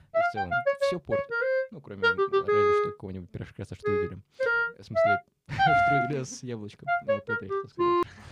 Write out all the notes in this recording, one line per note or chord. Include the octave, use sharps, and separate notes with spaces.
E5
F5
G5
F5
C#5
C#5
C#5
A#4
C5
A#4
G4
G4
G#4
G#4
C5
A#4
E5
F5
G5
F5
F5
C#5
A#4
G4
F4